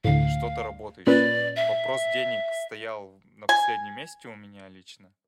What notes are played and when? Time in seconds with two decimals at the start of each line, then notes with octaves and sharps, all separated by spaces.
0.04 D2 A2 F5
1.07 A#2 C#4 B4 D5
1.56 E5
3.49 G#5